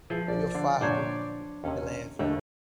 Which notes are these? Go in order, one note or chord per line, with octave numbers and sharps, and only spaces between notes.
F3 E4 G#4 B4
A#1 D5
D3 D4 F4
F#2 A#2 D3 D4 C5 C#5
D#2 C3 C#4
D#2 D3 G3 A3 D4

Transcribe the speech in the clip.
e o meu fardo é leve.